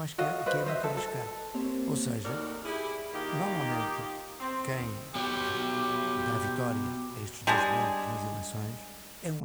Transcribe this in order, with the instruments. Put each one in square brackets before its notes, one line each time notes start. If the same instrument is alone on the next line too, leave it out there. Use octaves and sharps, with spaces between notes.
[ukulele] F#4 A4 D#5 F5
B4 C5 D#5
C5 D#5 E5
A4
A4
[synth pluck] A#3 C4 G4 C5 C#5
[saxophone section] D#2 A2 D#4 F#4 A#4 D5
E4 G4 G#4
D#3 A#3 D#4 F4 G4
C4
E2 D#3 C4
[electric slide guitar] B3 F#4 C#5 [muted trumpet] G4
[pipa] G3 G#3 D4 G#4